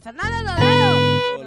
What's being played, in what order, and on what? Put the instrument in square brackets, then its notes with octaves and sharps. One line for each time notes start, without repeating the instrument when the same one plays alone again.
[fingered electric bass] F1
[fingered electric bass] G#2 D3 B3 [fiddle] B4